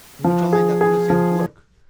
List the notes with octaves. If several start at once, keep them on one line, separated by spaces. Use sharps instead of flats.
F3
G#4
G#4
F3